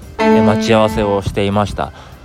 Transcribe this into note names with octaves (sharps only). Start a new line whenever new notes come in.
A3 A4